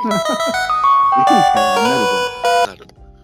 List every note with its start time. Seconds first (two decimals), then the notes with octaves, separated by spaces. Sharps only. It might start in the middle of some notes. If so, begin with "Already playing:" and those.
Already playing: B5
0.11 E5
0.25 D#5
0.40 E5
0.54 F#5
0.70 D#6
0.84 C#6
1.12 G5
1.27 D5 F#5
1.57 C#5
1.76 A#4
1.85 B4
2.44 B4 F5